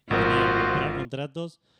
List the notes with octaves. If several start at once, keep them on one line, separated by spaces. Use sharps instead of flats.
G#1 F3 F4 F#4 A#4 C5 D#5